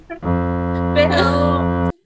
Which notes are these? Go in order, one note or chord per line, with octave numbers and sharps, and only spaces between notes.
F2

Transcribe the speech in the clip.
Pero